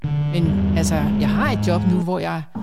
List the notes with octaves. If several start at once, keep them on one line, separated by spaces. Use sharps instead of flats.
D3
E2 G2 G3
D1 G#3
G#2